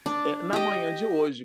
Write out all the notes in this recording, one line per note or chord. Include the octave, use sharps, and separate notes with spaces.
D4
G4 D#5